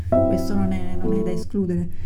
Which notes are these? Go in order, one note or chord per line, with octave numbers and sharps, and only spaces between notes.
F#3 C4 E4 E5
E3 A3 E4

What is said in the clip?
questo non è, non è da escludere.